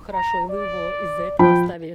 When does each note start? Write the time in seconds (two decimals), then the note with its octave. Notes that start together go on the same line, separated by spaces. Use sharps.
0.13 A#5
0.49 D5
1.39 F3 G5 B5